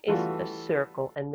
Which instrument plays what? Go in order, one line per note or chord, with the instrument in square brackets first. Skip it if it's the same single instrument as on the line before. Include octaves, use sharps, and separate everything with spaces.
[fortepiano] E3 G3 A3 F4 F#4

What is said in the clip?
is a circle, and